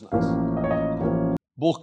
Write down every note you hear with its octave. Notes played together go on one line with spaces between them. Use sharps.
A1 A2 F3 A#3 C#4 F5
D#5
C#5
D#5
A1 A2 F3 A#3 C#4 C#5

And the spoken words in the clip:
нас. Бог